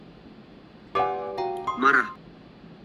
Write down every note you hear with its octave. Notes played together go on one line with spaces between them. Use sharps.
G4 B4 D5 F#5 G#5 D6
F#4 F5 G5 A#5
C6 D#6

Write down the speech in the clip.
Marah.